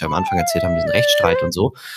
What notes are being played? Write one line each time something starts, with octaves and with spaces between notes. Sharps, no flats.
B5
A5
G5
F5
E5
D5
B4
C5